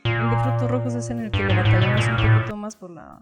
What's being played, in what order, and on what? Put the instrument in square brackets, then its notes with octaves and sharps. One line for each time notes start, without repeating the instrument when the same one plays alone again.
[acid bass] A#2
G2
G#2
A2
B2
A#2
A2